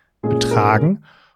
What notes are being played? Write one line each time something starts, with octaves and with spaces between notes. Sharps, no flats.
A#2 G#3 C#4 G#4
A#4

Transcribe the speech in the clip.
betragen